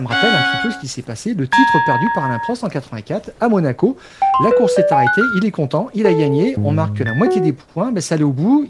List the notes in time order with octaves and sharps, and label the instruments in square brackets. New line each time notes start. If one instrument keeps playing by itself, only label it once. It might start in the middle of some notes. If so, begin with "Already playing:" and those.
[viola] C#4 F#5
[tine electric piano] A#5 G#6
[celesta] G5
C6
B4
D5
G#5
F#6
F6
[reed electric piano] A4
G#2
A6
F#4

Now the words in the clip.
me rappelle un petit peu ce qui s'est passé. Le titre perdu par Alain Prost en 84 à Monaco. La course s'est arrêtée, il est content, il a gagné. On marque que la moitié des points, mais ça allait au bout.